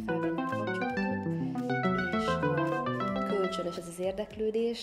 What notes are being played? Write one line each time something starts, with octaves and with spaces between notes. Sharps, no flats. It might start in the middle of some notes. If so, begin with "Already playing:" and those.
Already playing: A2
E3 B4
E4 B4
C4 C5
A2 C5
F#3 F#5
B3 G5
G3 A5
G2
E3
C3
B3
C3 F#5
F#3 E5
E2 F#5
A3 E5
E2 C5
D3 B4
E4 C5
B3 C5
B2 D5
G3 E5
C4 E5
F#3 E5
E5